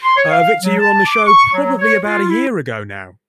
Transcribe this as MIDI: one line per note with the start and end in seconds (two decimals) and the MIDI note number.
0.03 0.16 84
0.17 0.27 73
0.30 0.54 77
0.62 0.77 54
0.78 1.02 81
1.05 1.20 86
1.25 1.50 85
1.53 1.72 54
1.78 1.97 73
2.05 2.25 65
2.28 2.45 64